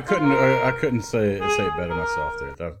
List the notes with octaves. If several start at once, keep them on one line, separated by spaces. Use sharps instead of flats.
F4
A#4
G#4
A#4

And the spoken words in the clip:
couldn't. Uh, I couldn't say say it better myself. There, that,